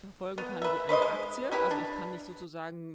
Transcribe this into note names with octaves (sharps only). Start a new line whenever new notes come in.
B3
B4 E5
B4 C5 D5 D#5
G#3
C#4 E4 G4 B4
D4